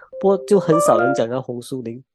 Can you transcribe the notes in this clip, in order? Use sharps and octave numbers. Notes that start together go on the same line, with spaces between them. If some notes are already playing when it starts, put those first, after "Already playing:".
C5
G4
C5
D5 D6
D#5 D#6
F4
F5 F6